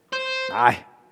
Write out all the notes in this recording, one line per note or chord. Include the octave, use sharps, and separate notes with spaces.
C5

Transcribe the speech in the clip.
Nei.